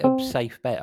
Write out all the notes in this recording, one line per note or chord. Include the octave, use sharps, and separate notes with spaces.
C4